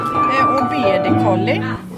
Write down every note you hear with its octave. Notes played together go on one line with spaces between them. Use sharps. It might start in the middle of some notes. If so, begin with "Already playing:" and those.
Already playing: B2 D6 E6
D6
D6
F#5
D5
A2 E3 F#5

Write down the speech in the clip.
eh, och BD collie.